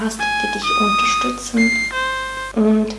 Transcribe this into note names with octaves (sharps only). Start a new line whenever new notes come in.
G#5
D#6
C7
C5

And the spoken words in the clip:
hast, die dich unterstützen und